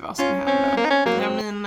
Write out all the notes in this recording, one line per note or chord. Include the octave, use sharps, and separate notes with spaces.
C#4 F4
C4 C#4
A#3
D#4
C#4
F#3 A#3
C4